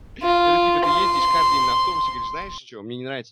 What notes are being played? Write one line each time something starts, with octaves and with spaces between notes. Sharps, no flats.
F4
C6